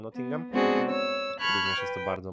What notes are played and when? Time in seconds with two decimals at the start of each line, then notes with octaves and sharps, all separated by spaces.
0.14 B3
0.51 G#3 B3 C4 D4 F#4 G#4
0.89 C#5 E6
1.41 A5 B5 C#6 F6 F#6 G#6
1.74 B4 G5